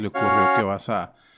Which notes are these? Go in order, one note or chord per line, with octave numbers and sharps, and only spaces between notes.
C#4 F#4 C#5 F5